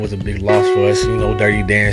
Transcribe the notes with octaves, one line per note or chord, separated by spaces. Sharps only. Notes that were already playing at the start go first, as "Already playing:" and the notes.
F#4 B6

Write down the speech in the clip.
was a big loss for us. You know, Dirty Dan